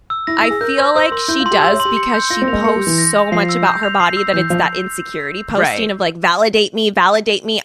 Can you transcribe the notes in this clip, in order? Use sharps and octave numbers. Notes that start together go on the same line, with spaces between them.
E6
E4 A#6
E4
E6
G#4
A#4 G6
C5 C6
C5 E6
A#4 C6
E4 G6
F4
C6
G4
G4 E6
E5
C#5
C6
G4
C#7
G6
F4 A#6
C4
A#3 F7
G#3
A#3 C#7
G3
G6
E3
A#6
F7
F3 C7
E6
G6
F7
C7
E6
E3 G6
F3 F7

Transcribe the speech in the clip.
I feel like she does because she posts so much about her body that it's that insecurity posting Right. of like validate me, validate me.